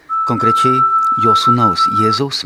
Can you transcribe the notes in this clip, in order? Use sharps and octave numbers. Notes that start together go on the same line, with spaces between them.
E6
E6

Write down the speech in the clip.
konkrečiai jo sūnaus Jėzaus